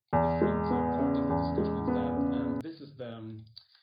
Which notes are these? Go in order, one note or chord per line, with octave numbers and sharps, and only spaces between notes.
E2
G#3
B3
C#3
E2
G#3
B3
C#3